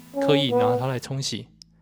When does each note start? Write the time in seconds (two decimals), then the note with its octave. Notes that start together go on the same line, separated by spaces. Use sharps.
0.15 C#4
0.51 B3